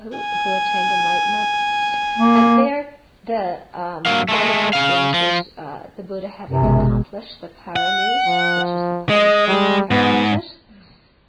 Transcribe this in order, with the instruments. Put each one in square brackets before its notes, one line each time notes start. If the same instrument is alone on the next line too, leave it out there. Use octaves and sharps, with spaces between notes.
[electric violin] G#5
[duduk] A#3
[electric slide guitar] G2 F#3 A#3 F5
G#3 A3
C#3 F5
F3
[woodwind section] F#2 C3
[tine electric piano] G#1 B2 G#3
[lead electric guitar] F#5
[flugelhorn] F3
[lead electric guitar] G#3 [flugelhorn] D#5
[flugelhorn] G3
[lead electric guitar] G#2 [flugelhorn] B3